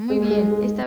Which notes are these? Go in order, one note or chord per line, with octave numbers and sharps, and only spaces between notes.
G#3
G#3
G#3